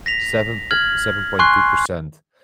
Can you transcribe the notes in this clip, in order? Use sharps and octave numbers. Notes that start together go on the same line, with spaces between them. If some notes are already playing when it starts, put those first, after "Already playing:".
A#6 B6 F7
F6 G#6 F#7
G#5 C6 C#6 F#6 C7